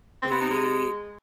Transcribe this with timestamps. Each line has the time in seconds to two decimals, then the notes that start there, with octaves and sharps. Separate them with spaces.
0.22 C4
0.32 B3
0.41 D#4
0.50 G#3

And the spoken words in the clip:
Eh,